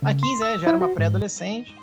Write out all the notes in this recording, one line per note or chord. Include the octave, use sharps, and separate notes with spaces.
C#3
C6
E6
E4
F#4
G#2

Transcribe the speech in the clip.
A 15 é, já era uma pré-adolescente.